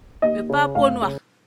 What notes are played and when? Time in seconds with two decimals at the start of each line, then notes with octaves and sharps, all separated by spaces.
0.22 D#2 D#5
0.49 C#3
0.75 F1 F5
1.02 C#3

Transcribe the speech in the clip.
mais pas peau noire.